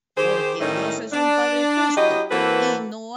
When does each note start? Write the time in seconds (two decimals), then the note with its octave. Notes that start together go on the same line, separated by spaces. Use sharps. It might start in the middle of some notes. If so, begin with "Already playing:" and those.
0.17 D#3 G4 G#4 C5
0.60 A2 D#3 G3 C#4 D#4 E5
1.12 D4
1.97 F#3 E4 G4 D#5
2.31 E3 A#3 C4 F#4 A4 B4